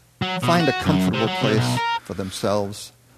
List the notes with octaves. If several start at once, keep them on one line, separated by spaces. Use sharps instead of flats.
F#3
B2
F#4
F#2
C3
F#3
C3
B1
A#4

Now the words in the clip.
find a comfortable place for themselves.